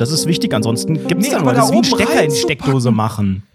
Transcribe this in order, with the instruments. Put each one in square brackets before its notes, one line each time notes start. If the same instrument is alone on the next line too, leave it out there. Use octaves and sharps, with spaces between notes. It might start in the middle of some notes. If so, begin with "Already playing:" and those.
Already playing: [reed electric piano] G3 A#4
C4
G3
C4
C4
A#4